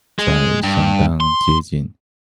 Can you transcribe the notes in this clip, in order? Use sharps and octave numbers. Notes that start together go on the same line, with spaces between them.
G#3
G2
C6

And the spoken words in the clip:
在相当接近